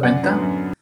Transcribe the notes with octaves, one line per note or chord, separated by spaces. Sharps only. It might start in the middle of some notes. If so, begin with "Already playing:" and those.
F#2 D5 F#5
D3 F#3 B3
F#2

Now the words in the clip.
venta,